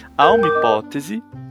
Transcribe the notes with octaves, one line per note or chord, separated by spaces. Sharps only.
A#4 G6
G5 D6
D#5